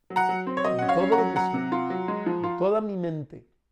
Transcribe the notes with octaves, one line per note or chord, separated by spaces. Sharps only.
F#3
F#5 A#5
F#3
C4
C#5
F#3 D#5
C#4 F#5
C#5 F5
C#4
F#5 A#5
F#3
F#3 F#5 A#5
C3
F4
F#3
G#3
F3
F4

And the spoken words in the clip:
con todo lo que soy, con toda mi mente,